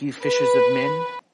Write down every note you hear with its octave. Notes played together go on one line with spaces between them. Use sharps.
B4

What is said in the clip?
you fishers of men,